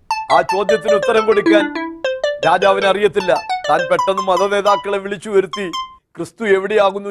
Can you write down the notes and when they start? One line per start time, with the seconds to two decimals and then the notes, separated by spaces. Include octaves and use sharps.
0.11 A5
0.30 E5
0.49 A5
0.69 D5
0.88 D5
1.03 C5
1.17 A4
1.32 G4
1.46 E4
1.60 D4
1.75 E4
2.04 C5
2.24 D5
2.43 C5
2.62 B4
2.82 A4
3.20 A5
3.36 A5
3.50 F#5
3.64 D5
3.79 C5
3.99 B5
4.18 C6
4.37 B5
4.66 B5
5.53 C6
5.73 C6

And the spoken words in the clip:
ആ ചോദ്യത്തിന് ഉത്തരം കൊടുക്കാൻ രാജാവിന് അറിയത്തില്ല. താൻ പെട്ടെന്ന് മതനേതാക്കളെ വിളിച്ചു വരുത്തി ക്രിസ്തു എവിടെയാകുന്നു?